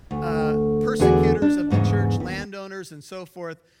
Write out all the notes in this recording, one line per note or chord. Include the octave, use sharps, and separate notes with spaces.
D2
E2 D3 F#4 G#4 D5
D4
E2 G#2 C#3 G#3
D#2